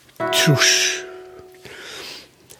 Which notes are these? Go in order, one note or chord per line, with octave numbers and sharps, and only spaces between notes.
E4 F#4